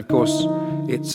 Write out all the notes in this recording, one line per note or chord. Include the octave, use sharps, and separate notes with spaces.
D3 D#4
E4
D#4
F3 D#4
D3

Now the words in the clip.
of course, it's